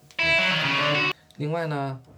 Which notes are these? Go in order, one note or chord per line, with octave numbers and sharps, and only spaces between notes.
E4
F#3
D#3
C#3
D3
F#4